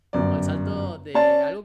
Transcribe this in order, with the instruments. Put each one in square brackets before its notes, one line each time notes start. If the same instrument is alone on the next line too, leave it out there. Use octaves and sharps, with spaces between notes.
[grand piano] G1 F#2 D5
[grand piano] C#4 A5 A6 [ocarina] D5